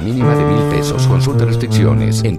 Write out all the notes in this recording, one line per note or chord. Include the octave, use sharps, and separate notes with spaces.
D3
C3
A#2
A2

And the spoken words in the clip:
mínima de mil pesos. Consulta restricciones. En